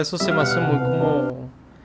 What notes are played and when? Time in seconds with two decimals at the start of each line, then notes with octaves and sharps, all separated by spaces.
0.20 G3 E5
0.31 F5
0.40 B2 F#5
0.51 F5
0.61 C2
0.80 B3
1.00 D4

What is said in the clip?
eso se me hace muy como